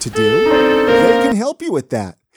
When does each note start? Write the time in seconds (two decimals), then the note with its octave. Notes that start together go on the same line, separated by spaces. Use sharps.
0.14 A4
0.45 D#4
0.51 C4 D4
0.87 A#3 C4 A#4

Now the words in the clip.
to do? They can help you with that.